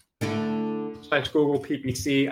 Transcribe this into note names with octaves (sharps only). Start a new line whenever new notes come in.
D3 A3 E4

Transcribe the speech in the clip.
slash Google PPC.